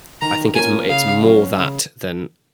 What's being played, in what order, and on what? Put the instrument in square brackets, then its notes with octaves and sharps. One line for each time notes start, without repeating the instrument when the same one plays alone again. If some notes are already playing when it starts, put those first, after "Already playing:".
[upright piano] D#3 [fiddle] A#5
[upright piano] A#3 C#4 F4 A#4 [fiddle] G#5
[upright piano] C#3 [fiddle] F5
[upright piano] F#3 C#4 F#4
C#3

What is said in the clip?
I think it's it's more that than